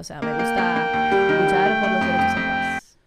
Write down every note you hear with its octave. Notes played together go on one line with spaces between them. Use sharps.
A#3 G5
A#3
A#3
A#3
D#2
G3
D#3
G3
A3
A3
F2
F2
F2